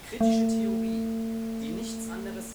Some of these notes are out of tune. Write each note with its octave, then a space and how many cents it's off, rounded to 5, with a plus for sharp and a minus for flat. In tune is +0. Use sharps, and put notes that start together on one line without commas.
A3 +40